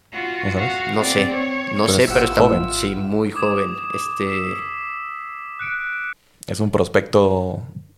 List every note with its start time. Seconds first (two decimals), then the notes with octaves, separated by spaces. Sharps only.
0.12 F4 F#4
0.56 F#4 F5
0.99 C4 D5
1.31 C#5
2.07 G#1 E4 F4 G4 F#5 E6
3.36 D6 D#6 G#6 E7
4.27 E6 B6 C7 E7
5.59 F#6 C#7 D7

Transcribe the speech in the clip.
¿No sabes? No sé, no sé, pero está joven. sí, muy joven. Este es un prospecto